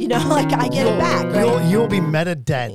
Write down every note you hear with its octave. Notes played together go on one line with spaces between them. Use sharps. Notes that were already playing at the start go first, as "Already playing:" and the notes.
Already playing: F3
D#3
C#4
D#3
B2
F#3
F3
B2
F3
B2 F#3
F3
E3
D3 G#3
D3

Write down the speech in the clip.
You know, like I get you'll, it back, right? You'll you'll be meta dead.